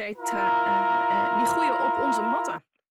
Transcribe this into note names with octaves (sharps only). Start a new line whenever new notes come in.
E4 F4 A#4 A#5